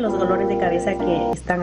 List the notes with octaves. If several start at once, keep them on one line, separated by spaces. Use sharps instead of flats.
A#2 G3 C4 F4
A#3 D4 G4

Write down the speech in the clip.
los dolores de cabeza que están